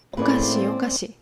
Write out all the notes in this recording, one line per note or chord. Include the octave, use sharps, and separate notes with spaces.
A2 A#3 C4 C#4 E4 G#4 B4 D5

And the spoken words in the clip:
おかしいおかしい。